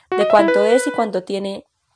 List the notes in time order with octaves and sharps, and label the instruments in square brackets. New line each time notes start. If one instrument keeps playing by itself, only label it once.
[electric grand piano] F#4
D#5
E5
E4
B4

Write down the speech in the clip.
de cuanto es y cuanto tiene